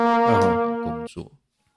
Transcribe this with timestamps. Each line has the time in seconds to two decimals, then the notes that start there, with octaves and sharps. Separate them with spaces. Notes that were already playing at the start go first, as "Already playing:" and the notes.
Already playing: A#3